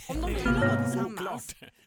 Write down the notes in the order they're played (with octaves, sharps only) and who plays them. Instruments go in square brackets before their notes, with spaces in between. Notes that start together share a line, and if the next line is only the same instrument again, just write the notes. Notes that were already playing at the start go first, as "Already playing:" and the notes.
[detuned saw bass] A1
[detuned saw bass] G#1 [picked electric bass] C3 A#3 B3 [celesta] F6
[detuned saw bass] G#2 [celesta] C#5 F6 A#6